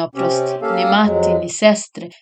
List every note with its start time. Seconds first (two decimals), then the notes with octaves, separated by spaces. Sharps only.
0.15 C3 C4 C#4 G4
0.62 A#3 C#4 G4 A4 F5
1.05 F2 F#3 G#3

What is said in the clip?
oprosti. Ni mati, ni sestre